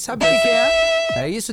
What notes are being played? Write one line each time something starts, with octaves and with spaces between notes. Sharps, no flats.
E5